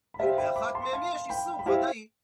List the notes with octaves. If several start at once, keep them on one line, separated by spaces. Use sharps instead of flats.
B5
G4 C5 E5 F5 A5
G5 B5
B5 D6
A5 C6
F5 A5
G5 B5
B5
E4 G4 C5 F5 A5